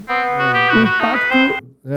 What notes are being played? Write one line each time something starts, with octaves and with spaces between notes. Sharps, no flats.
B3 C4
F#4
G4
F#4
F#4
A3 D#4
B4
C4 C5